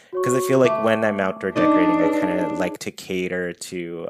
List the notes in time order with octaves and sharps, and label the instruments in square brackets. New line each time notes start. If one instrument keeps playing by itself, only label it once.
[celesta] F#4 C#5 C#6
[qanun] A3 [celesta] D6
[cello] D4 [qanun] D#4 D5 D#5
[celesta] G#4 B4 C#5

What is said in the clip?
because I feel like when I'm outdoor decorating, I kind of like to cater to,